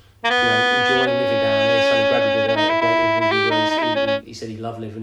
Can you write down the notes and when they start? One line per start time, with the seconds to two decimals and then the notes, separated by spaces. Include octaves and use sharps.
0.24 A#3
0.30 B3
1.06 C#4
2.48 C#4
2.56 D#4
2.69 E4
2.81 E4
3.21 E4
3.31 G4
3.50 D#4
3.70 D#4
3.78 E4
3.82 D#4
3.95 C#4
4.07 C#4